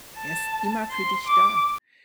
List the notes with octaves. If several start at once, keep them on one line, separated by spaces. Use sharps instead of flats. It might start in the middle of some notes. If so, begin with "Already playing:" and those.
A5
C6
D6